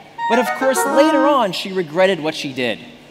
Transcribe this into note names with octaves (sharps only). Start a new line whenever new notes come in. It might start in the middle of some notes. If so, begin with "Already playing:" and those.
A#5
F5 A5
D#5 F#5
A4 C5
F#4 A#4
C#4
D#4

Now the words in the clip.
But of course, later on, she regretted what she did.